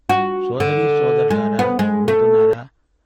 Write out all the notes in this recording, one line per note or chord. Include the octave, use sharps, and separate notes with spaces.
F#4
D3
G#3
B3
G#3
A3